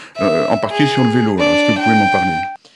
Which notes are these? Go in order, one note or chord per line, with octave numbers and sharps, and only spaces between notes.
E5
G#4
D4 D5
G5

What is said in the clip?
euh, en particulier sur le vélo. Alors, est-ce que vous pouvez m'en parler?